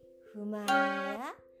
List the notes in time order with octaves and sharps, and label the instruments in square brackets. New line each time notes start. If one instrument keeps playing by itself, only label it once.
[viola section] C#4 [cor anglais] C#5 [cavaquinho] G5 [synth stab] F6